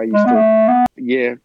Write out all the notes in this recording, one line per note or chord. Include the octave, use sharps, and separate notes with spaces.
G#3
B3
A3
B3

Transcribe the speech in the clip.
I used to year